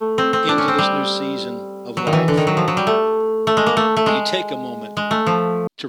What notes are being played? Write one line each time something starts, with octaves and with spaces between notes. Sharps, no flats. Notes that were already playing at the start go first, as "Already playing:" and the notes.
Already playing: A3
C4
C4
D4
C#4
C4
G3
F#3
D#3
E3
D3
D#3
F#3
F3
F#3
G3
A3
A3
G#3
A#3
A3
A3
G#3
G#3
A3
F3